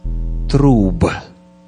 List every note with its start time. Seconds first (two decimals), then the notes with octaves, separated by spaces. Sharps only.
0.04 E1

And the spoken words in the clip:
труб.